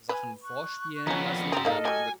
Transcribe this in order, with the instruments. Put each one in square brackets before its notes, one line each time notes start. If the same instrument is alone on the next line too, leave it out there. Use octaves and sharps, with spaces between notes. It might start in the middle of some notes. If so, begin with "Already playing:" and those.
[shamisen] B4 [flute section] G#5
[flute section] C#6 F#6
[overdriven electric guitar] F2 B3 [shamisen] C#4 D#4
[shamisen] F#3 C4 [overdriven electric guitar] G#4 A#5 [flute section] C6
[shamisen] A#3 D#4 F5 [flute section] A4 D#5 F6
[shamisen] F#3 G4 [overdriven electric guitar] G#5